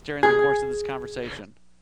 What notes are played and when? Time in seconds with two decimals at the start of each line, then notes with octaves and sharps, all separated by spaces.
0.23 G#4